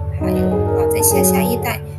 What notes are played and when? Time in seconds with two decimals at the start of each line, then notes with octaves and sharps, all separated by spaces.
0.21 F#3 D#4
0.51 G#4
0.67 A#4
1.11 F#3 G#4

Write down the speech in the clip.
还有啊在下下一代